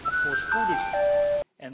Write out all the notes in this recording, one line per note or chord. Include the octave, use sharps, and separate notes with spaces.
E6
F#6
G6
A5
G5
D5